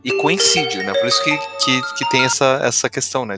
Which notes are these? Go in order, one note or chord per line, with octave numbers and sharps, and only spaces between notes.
G4
A#4
F#5
A#6
C#5
D#6
A5
D#6
F6
A#5
F6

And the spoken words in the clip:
E coincide, né? Por isso que, que, que tem essa, essa questão, né?